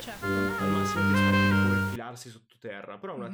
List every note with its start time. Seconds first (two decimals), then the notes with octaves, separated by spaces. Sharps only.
0.22 G2 F4
0.49 A#4
0.59 G2 G#4
0.96 G2 A#4
1.14 C5
1.32 C5
1.51 A#4
1.69 A#4